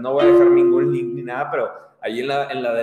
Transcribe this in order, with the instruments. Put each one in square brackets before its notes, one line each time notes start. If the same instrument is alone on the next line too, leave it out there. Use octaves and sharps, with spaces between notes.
[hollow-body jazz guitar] F4 D#5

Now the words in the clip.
No voy a dejar ningún link ni nada, pero ahí en la, en la de